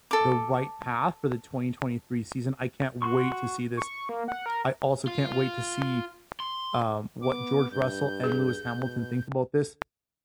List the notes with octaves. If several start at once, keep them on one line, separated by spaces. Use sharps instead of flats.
A4 D6
F#4 C6 C#6
C#6
A#3
F#5
A#4
F4
C6
B3 D6
G2 G6
G#4
B2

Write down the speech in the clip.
the right path for the 2023 season. I can't wait to see this. I also can't wait to see um, what George Russell and Lewis Hamilton think about this.